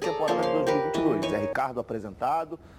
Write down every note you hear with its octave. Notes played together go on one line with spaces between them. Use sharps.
G#4 A4 D5 A#5
F3 A#3 C5 C#5
F5 C6
G4 A#4 B4
E3 D#5
D#4 C#5 G#5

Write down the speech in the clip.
temporada de 2022. É Ricardo apresentado,